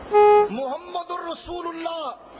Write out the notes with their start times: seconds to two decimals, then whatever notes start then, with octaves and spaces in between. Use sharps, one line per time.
0.13 G#4